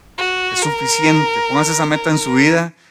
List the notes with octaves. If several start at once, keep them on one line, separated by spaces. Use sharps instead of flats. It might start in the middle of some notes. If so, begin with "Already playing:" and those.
F#4
A#4
A#4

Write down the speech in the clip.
Es suficiente. Póngase esa meta en su vida